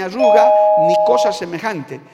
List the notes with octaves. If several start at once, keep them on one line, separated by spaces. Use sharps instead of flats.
D#5 G#5